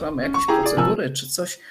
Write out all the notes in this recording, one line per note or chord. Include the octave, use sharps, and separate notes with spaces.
C#4
C#6
E4 G4 G#4 A#5
G#4 D5
C3 F3 A#4 G#5 E6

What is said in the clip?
Mamy jakieś procedury czy coś.